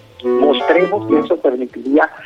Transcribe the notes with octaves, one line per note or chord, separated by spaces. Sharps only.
B3 F#4
G4 A4 C#5 D5 F5 F#5
F3 G4
A2
A2 D3 A#3 C4 A#4 C#6